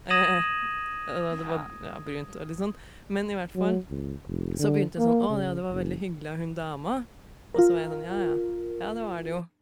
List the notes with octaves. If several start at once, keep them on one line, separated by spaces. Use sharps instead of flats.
D#6 G#6 A#6 D#7 E7 F#7
F#3
C#2
F1
D3
A#3
C#3
F#1
F4 A#4